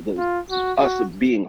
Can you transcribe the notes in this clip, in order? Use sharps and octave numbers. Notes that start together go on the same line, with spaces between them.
F4
F#4
F#4